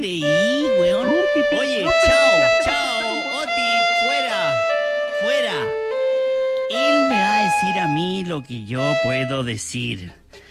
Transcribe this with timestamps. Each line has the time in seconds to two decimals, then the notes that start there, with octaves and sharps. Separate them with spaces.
0.22 D5
0.63 C5
1.03 D5
1.84 E5
2.67 F5
3.47 F5
4.29 E5
4.69 D5
5.11 D5
5.51 A4
5.91 C5
6.73 E5
7.14 G#5
8.77 E5